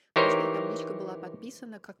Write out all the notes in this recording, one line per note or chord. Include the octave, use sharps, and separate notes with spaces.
E3 D#4 G4 A#4 C5 C#5